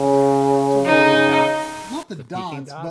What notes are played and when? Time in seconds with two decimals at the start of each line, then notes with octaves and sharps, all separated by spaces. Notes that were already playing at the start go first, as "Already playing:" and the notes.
Already playing: C#3
0.86 C#3 D#4